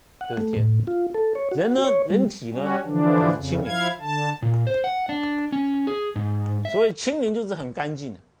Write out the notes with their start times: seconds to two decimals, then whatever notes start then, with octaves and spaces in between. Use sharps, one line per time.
0.21 F#5
0.37 A3
0.57 A2
0.87 F4
1.14 A4
1.35 C#5
1.52 F#4
1.84 C#5
2.10 G3
2.54 G3 C#4 F#4
2.85 D3 E3 F3 D4
3.32 F2 C#3
3.65 F3 E4 F5 G#6
4.00 D3 A5
4.42 A#2
4.67 C5
4.84 F#5
5.09 D4
5.52 C#4
5.87 G#4
6.16 G#2
6.65 E5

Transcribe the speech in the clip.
都是天，人呢，人体呢也是清灵，所谓清灵就是很干净的，